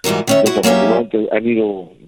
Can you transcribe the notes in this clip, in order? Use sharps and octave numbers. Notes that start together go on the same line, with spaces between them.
G#2 E3 G3 F#4 A#4
D#3 C#4 E5
E4 F#4
F#3 A#3 C#4 G4 E5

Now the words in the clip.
desafortunadamente han ido